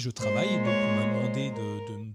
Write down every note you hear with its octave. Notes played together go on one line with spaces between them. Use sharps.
A#2 G#3 C5
C#5
C5
A#4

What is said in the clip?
je travaille, donc on m'a demandé de, de ne